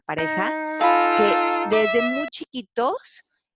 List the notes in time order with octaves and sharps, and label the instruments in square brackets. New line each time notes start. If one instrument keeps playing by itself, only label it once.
[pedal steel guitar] D#4
[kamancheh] F4 [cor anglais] A4 [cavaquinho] F5 G#5 B5
[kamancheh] E5 [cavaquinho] D6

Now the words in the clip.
pareja, que desde muy chiquitos